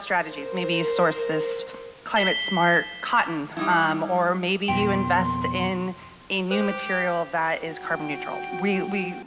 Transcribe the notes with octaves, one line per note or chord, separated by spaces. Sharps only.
A#4 C5
B6 C7 E7 G7
G3 D#4 E4
F2 B2 D#3 G5 C6
G4 C5
F#4 G5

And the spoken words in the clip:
strategies. Maybe you source this climate smart cotton um, or maybe you invest in a new material that is carbon neutral. We, we